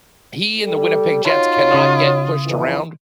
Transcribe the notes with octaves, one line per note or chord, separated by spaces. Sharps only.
G3 G4 A4
D#4 F4 F#4 C#5
C#3 D#6
F2 E3